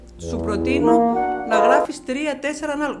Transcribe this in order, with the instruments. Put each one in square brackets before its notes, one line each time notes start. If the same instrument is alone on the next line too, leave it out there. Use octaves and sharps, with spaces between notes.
[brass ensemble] E2
A#3
D4 F#4 F#5
F4 G#4 A4 B4 D#5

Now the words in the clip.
σου προτείνω να γράφεις τρία-τέσσερα ανάλογα.